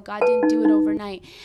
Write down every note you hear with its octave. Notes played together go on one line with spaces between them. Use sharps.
B4 A5
D#4
D#4